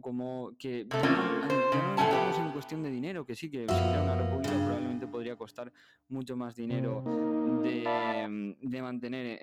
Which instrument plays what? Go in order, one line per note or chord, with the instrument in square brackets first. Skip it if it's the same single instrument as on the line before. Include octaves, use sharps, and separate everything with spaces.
[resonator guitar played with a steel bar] C3 A3
A3 A#3 C4 C#4 F4
C5
C#3
A2 A3 B3 C#4 G#5 A5
B3 G4 B4
[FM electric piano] F#2 F#4 E5 [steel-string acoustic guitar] F3 A#3 B3
[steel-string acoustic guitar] G2 C#3
[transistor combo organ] C3
A#3 D#4
D5 E5 F5 A5 B5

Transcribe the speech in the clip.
Como que ya no, ya no entramos en cuestión de dinero, que sí, que si hubiera una república probablemente podría costar mucho más dinero de, de mantener.